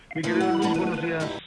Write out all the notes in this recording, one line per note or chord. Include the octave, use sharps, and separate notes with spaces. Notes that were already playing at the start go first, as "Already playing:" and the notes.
E3 F3 A3 A#3 E4
G#2 F#5
E2 G#3 A3 B3 C#4 D4
D#2
F4
G2 F#3 D#4 E4 G4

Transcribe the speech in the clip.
Mi querido Luis, buenos días.